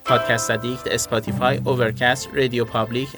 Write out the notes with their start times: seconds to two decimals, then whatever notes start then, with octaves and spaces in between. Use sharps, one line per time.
0.06 E4 C5 E6
1.27 F#2 B2 G3